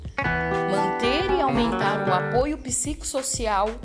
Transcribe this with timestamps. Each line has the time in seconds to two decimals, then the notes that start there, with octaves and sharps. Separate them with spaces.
0.18 C#4
0.24 E3 B3
0.51 G4
0.77 D4
1.03 G4
1.29 C#4
1.49 C#3
1.55 D3 A#3
1.64 E3
1.72 F#3
1.81 D3 G3
2.07 D3